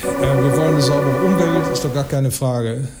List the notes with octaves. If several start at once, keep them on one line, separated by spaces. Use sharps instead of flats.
F#3 B3 C#4 B4 D5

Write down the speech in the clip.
Äh, wir wollen eine saubere Umwelt, ist doch gar keine Frage.